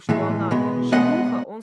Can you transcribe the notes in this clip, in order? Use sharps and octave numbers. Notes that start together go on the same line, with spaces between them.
A2 E3 G#3
B2 G#3 B3
B2 G#3 B3 D#5 F#5